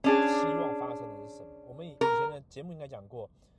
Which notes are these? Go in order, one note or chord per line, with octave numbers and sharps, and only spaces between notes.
C#4 D4 G#4
A#4